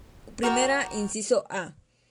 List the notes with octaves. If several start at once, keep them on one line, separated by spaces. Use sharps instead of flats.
F#4 A#4 D5 G5